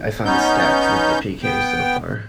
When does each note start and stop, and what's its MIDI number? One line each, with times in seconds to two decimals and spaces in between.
0.25 1.19 59
0.25 1.19 61
0.25 1.19 63
0.25 1.19 91
1.43 1.97 59
1.43 1.97 79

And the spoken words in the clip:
I found the stats with the PK so far.